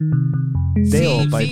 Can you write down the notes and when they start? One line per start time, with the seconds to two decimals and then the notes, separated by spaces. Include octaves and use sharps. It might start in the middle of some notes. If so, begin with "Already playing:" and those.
Already playing: D#3
0.12 C3
0.34 C3
0.55 F2
0.76 G#3
0.97 D3
1.19 D3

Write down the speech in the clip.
Teo Sí, Pai sí.